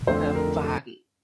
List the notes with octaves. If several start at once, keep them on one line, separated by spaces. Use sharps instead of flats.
F2 D3 A3 C5
A#4
A4